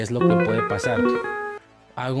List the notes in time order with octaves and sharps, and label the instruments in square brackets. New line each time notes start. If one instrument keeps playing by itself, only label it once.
[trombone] F3 [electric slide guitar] F#4
[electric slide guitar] F4
B4
A#4
G#4
A#4
B4
[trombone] B3 [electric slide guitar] A#4
[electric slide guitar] F#4
A#4
G#4